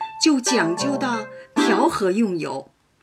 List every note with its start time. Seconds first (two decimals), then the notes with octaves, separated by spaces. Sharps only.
0.01 A5
0.46 G4 D5 A5 B5
0.60 A3
0.77 C3 G3 A3
1.13 C5
1.56 A3 B3 D4 E4 G4 G#4